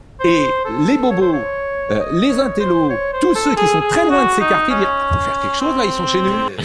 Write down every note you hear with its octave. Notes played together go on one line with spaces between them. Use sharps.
C5
A4
C#5
C5
C#5
D#5
C#5
C5
C#5
C5
A4
G#4
G#4
F#4
D#4
C#4
C4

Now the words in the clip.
et les bobos, euh, les intellos, tous ceux qui sont très loin de ces quartiers diront Ah, faut faire quelque chose là, ils sont chez nous.